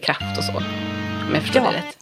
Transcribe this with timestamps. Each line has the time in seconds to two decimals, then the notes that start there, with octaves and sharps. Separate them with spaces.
0.21 G2 F5
0.60 G2 A3 D#4
1.49 D4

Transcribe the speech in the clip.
kraft och så? Om jag förstår ja, det rätt.